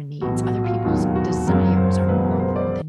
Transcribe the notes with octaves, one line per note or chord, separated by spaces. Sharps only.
B1 A2 E3 F#4
F#4
F4
E1 D#2 D#3 F#3 F4
F#4
F#1 F#2 C#3 F#3 A#4
C5
C#2 B2 F#3 B4
A#4
C5
D5